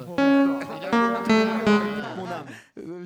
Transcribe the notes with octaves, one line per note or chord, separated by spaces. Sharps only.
C#4
A#3
A3
G#3